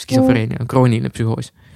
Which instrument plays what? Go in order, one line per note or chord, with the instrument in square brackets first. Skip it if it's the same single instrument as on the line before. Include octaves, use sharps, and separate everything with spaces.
[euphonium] C4